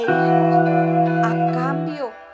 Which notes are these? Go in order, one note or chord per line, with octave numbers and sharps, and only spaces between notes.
E3 F#4 F5